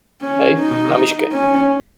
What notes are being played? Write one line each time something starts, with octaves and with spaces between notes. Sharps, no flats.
C#4
D#4
C#4